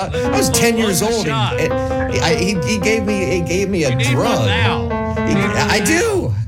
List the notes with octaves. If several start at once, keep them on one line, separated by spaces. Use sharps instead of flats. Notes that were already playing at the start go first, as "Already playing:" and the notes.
B3
C#4
C4
A#3
B3
C4
C4
B3
A#3
B3
C4
C4
C4
C#4
C4
B3
A#3
A3
A3
G3
G#3